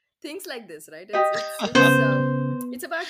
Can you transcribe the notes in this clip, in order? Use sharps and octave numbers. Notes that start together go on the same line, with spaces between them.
G4 D#5
C#3 B3 C5